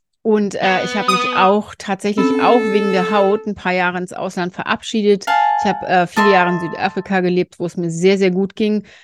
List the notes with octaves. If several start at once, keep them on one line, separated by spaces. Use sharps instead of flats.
B3
D#6
C4 C#4 A4 B5
F5 F#5 G#5 A5
A4 D#5 E5 C6